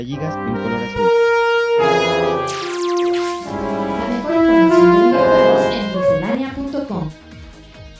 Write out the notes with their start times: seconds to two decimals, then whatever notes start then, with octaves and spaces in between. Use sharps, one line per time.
0.12 G2 G3 C4 G4
0.54 A#4
0.96 A#4
1.78 F2 C#3 E3 G#4
2.20 G4
2.62 F4
3.45 G#2 G3 C#4 E4
4.28 E4
4.70 F4
5.11 G1 F2 C3 E3 G#3 C5
5.53 C5
5.95 C#5